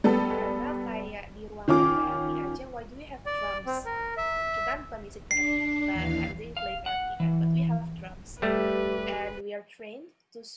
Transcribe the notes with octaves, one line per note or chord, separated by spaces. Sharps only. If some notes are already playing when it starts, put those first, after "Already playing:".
G3 B3 A4
D#3 C#4 F4 D6
D5
C4
A#4
E5
D4 C7
D#2 E3 F5
F5
F#5
E3
G3 A3 G4 B4